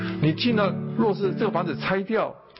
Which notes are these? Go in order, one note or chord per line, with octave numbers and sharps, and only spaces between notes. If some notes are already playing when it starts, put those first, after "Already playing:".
Already playing: A2 F#3 A3 E4
D3 F#3 A3
D3 A3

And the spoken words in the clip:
你进了，若是这个房子拆掉，